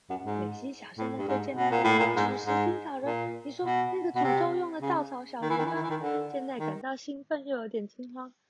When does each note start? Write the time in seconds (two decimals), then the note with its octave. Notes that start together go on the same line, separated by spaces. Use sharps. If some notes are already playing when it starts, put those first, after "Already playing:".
0.10 F#2
0.25 G#2
0.98 A2
1.18 G2
1.28 G#2
1.57 B2
1.71 A#2
1.84 A2
1.99 A#2
2.16 G#2
2.46 G#2
3.06 A#2
3.64 B2
4.15 B2
4.24 C3
4.82 C#3
5.41 D#3
5.50 E3
5.58 D#3
5.66 E3
5.74 D#3
5.83 E3
5.90 D#3
6.00 D3
6.60 D#3